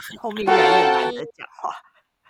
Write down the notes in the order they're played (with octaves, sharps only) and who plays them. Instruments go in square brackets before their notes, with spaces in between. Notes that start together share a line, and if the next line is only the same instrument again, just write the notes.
[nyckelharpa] F4 A4 [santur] F#4 A#5 [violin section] F#5 G5 A5